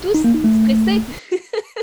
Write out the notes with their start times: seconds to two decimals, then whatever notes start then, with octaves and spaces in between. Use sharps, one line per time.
0.14 D#4
0.24 A#3
0.34 D#4
0.44 A3